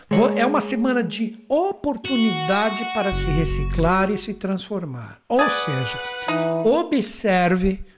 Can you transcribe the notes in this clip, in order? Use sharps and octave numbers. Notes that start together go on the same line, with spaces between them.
G#3 C#5
F#4
F#1
G#4 B4 D5 F#5
E3 D#4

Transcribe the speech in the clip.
É uma semana de oportunidade para se reciclar e se transformar. Ou seja, observe